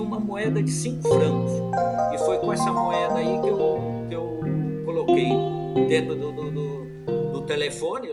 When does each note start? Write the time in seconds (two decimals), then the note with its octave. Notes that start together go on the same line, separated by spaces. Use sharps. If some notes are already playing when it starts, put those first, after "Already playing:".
Already playing: C3 G3 A#3 F4
0.44 D#3 C4
1.05 A#4
1.11 A#2 F3 C4 G4 C5
1.73 G5
1.76 A#2 A#3 C5 F5
1.98 D#5 G5
2.21 A#4 D#5
2.43 D#3 G3 A#3 F4 A#4
2.59 G5 C6
2.71 C6
2.76 F5 A#5
2.93 D#5 G5
3.10 D#3 G3 A#3 D#5 G5
3.26 A#4 D#5
3.43 G4 C5
3.59 F4 A#4
3.75 A#2 A#3
4.42 D#3 G3 C4
5.08 D#3 C4 F4
5.31 G4
5.76 C3 G3 C4 G4
6.42 D#3 C4
7.08 C3 D#3 G3 F4 A#4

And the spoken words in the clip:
uma moeda de cinco francos. E foi com essa moeda aí que eu, que eu coloquei dentro do, do, do, do telefone,